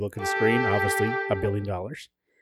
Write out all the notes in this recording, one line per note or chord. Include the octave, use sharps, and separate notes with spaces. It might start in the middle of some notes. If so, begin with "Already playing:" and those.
G4 A4